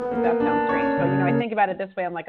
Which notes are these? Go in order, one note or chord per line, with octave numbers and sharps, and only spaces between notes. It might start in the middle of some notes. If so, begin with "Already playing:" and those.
Already playing: B3
A#3
D4
C#4 C#5
C#3
A#3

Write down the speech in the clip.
If that sounds strange, so you know, I think about it this way on like